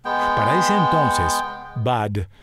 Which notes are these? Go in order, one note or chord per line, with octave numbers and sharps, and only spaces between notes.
G#3 B3 G5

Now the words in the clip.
Para ese entonces, Bud